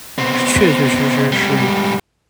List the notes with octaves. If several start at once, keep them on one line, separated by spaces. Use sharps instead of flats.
B2 C4
G#2 G3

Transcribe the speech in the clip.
确确实实是。